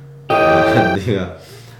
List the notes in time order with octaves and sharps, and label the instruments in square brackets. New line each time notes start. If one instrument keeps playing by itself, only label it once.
[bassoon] A2 [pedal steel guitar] E3 G4 [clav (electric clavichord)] D#5 [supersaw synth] G5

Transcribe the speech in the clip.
啊，那个，